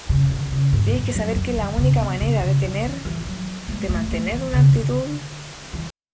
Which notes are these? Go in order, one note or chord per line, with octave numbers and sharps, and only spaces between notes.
C#3
D3
C#3
G#2
F#2
F#2
F#2
D3
C#3
B2
C#3
C#3
D3
E3
E3
F#3
G#3
A3
A3
E3
C#3
D3
E3